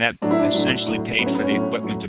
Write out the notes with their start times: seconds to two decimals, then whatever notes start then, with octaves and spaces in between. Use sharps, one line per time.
0.22 A2 F#3 D4
0.31 E4
0.39 D4
0.54 A2 F#3
0.86 A2 F#3
1.19 A2 F#3 B3
1.26 C#4
1.35 B3
1.43 C#4
1.51 A2 F#3
1.83 A2 F#3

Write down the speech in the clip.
that essentially paid for the equipment to